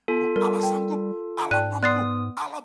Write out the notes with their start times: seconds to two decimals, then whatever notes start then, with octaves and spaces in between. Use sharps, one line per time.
0.08 B3 F4 A4
0.36 G3 A#4
0.60 G5 A5
1.51 G#2 D5 G5 A5 F#6 D#7
1.83 B3 D5 C6 D#6 F#6 A6 C7